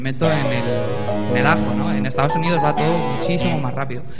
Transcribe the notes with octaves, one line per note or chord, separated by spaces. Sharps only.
G#2 D#5
C#5
B4
B4
D#5
B4
B4
A5
B5
G#5
A5
A2 F#5
B4
B4
C#5
B2 C#5